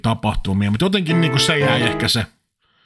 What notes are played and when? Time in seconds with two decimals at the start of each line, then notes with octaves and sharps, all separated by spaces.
1.09 C3 E4 A4
1.60 G#2 D3 A3 C5
1.80 D#3 G#3 E4 G#4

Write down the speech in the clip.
tapahtumia, mutta jotenkin niin kuin se jäi ehkä se